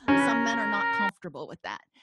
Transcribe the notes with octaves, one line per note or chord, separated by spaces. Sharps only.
C#4 A#4
B4
A#4